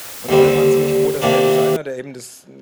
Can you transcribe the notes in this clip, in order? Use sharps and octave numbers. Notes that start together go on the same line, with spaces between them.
D#2 D3 G3 C4
C3 D#3 A#3 D4